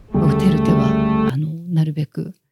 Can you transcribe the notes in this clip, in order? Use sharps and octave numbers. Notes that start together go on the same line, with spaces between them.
D2 C#3 G3 A3
D2 C#3 G3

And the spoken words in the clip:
まあ、打てる手はあのなるべく